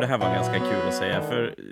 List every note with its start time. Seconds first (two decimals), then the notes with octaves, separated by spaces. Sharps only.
0.21 A#2 F#3 E4 B4 F#5
0.61 B3 C#5
1.12 D3 D#3 G#3